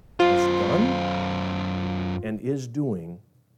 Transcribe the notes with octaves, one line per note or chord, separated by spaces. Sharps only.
F#2 F4 C5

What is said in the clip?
has done and is doing